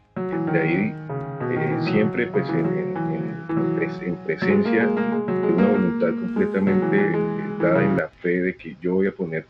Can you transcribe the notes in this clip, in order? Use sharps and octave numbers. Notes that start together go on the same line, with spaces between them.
F#3
E3
D#3
C#3
B2
D#3
E3
F#3
C#3
E3
F#3
E3
E3
F#3
F#3
G#3
A#3
G#3
A#3
G#3
F#3
G#3
A#3
A#3
G#3
F#3
E3
E3
G#3
E3
C#3